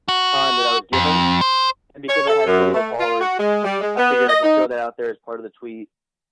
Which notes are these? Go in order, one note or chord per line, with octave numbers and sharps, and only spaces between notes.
F#4
F2
C5
C#5
A4
F#2
A3
F4
F#4
G#3
G3
G#3
B3
D#5
D#4